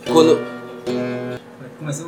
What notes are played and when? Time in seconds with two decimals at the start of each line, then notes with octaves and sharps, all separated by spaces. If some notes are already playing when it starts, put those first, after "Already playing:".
0.06 B2 D5
0.24 A#4
0.87 B2 G#3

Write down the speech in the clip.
quando Começou